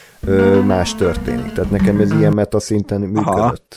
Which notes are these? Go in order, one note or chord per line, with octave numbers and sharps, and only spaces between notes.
A3
A#3
B3
A#3
A3
A#3
B3
A#3
A3
G#3
G#3
F#3
D3
D#3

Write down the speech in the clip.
ö, más történik. Tehát nekem ez ilyen meta szinten működött.